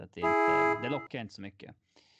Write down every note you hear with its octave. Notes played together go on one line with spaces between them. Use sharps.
E4 G#4